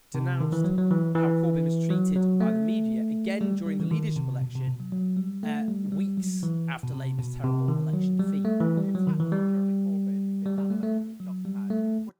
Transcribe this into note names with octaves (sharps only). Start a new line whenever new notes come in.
C3
D#3
E3
F#3
F#3
E3
E3
F#3
F#3
A3
G3
G3
E3
D#3
C3
B2
C3
B2
F#3
F#3
G3
A3
G3
G3
F#3
E3
B2
C3
B2
C3
D#3
F#3
G3
A3
E3
G3
F#3
D#3
E3
G3
G3
G3
A3
A3
F#3
G3
A3